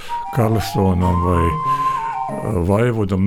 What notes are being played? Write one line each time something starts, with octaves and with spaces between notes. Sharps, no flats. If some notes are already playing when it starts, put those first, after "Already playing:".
A#5
G5
G#2 F5
F5
G5
G#5
A#2 A#5
C6
C#6
C3 C6
D#3
C#3
A#5
G5
C#3 D#5